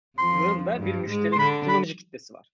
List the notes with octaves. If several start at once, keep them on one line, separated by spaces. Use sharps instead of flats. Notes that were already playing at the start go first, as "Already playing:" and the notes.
F2 F3 C6
G2 G3
G#2 G#3
C6
D3 D4 B5
B5